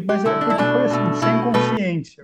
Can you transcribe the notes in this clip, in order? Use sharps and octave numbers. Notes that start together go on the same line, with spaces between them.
G4
D3 A3 E4
D4
E4
B2 A3 D4
B2 A3
B2 A3 E4
B2 A3 B4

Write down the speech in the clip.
Mas é porque foi assim, sem consciência.